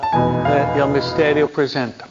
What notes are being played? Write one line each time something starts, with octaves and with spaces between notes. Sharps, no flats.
A5
F1 E2 B2 G#5
F5